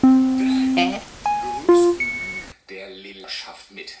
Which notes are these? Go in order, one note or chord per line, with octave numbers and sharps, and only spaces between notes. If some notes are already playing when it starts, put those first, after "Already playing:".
C4
G#5
F4
C#7